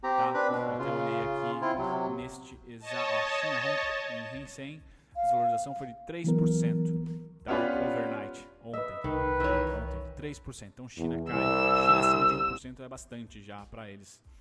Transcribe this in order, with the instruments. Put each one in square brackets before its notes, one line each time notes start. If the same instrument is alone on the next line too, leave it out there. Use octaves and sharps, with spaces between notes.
[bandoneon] C4 G4 A#5
C4 D4 B4 B5
B2
C#3 F4
C4 E4 F4
C3 F#3
[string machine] C#5 D#5 A5
[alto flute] F5
[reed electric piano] E3 F#3 B3 A#4
[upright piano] B3 C#4 D4 F4 G4 B4
[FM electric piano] B4 D#5 [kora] E5
[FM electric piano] C2 [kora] D#3 [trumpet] B4
[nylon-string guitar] D#3 C#5 [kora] E3 E5
[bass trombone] E2
[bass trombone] C2 [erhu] E6